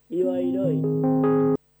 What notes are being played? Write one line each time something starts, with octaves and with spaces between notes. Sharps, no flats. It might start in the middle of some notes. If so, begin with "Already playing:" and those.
C4
C4
D#3
G#4
C4
G#4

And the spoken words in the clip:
Iba a ir hoy.